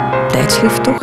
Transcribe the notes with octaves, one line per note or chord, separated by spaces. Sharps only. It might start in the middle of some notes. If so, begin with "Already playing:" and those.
Already playing: C2 A#2 G#3 G#5
C2 C5
G#3
C5
A#4
A#2